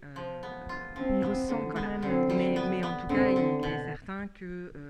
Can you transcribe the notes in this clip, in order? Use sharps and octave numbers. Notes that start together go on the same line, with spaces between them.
F3
B3
F4
F3 C4
B3
D3
B3
D3 C4
G3
B3
B3
D3 C4
D3
B2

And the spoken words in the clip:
Euh, il ressent quand même euh, des mais, choses. Mais en tout cas, il est certain qu'il